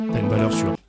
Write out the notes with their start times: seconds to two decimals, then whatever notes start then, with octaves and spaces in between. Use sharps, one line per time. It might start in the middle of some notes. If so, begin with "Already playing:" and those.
Already playing: A3
0.09 E3
0.23 B3
0.38 E4
0.53 E3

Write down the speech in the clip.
T'as une valeur sûre.